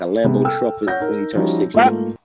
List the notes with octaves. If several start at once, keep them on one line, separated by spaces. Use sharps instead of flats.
C3 G3 G#3 B3
A4 G5 E6 F6
C#5 F#5 G6 A#6
D#4 A#4
F3 G3 C#4 D#4 E4 F#4
G#2 A3 A#3 F4